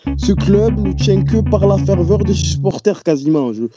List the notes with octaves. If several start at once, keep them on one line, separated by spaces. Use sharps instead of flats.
C#2 C#4
B3
C#3 A3
A3
C#2 B3
C#4
C#3 B3
C#4
E2 B3
B3
C#3 B3
C#4
E2 B3
B3
C#3 A3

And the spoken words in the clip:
Ce club ne tient que par la ferveur des supporters quasiment,